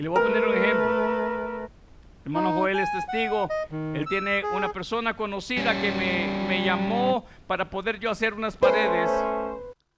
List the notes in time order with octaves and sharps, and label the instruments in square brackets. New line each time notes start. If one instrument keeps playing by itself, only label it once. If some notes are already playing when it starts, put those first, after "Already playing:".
[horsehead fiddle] A3 B4 [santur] A#4
[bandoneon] D#4
G#5
F#5
D#5
D#3
E6
G#4
[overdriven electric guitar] G3 C#4
[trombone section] A3 C#4 [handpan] B4 [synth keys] C5